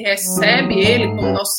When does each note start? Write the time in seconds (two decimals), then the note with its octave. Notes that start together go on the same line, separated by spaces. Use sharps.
0.18 F#3
0.36 E3 G4 D#6
0.71 A3
0.84 G#2 A3 D#5 F7
0.99 A4 A#5 C7
1.21 G2 F#3 C#4 G4 B4 E5